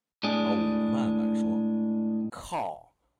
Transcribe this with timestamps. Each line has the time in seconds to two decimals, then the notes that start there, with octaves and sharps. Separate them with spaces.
0.23 A2 G#3 D4 G#4